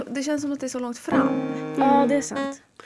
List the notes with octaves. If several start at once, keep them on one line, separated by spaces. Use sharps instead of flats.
D#3 C4 C#4
C#4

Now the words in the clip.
så, det känns som att det är så långt fram. Ja, det är sant.